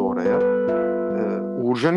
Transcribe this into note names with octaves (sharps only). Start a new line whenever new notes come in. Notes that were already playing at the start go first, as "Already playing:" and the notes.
Already playing: B3
G3 B4
A4
B4
F4 E5
G3